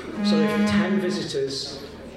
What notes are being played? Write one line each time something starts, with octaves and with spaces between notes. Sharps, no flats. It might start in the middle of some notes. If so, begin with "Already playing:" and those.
G#3